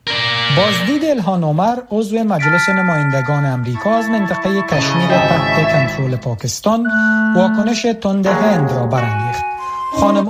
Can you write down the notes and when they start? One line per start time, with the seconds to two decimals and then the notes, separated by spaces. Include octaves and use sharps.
0.07 A#4 D5
2.39 A5 F6 A6 B6 D7
3.74 E4 A5 C#6
4.73 C#3 D#5
5.10 G#1 D#5 E5 G5
6.85 A3 F#6
8.26 D#2 F#3 G#3
8.98 F#4 G#5
9.58 C6
9.92 C#4 D#4